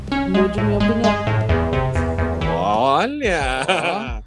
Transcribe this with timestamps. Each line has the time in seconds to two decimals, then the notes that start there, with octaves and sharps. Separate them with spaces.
0.12 C#4
0.34 G#3
0.58 A2
0.80 G#3
1.04 G#3
1.27 A2
1.49 E2
1.73 C3
1.95 E2
2.18 E2
2.41 E3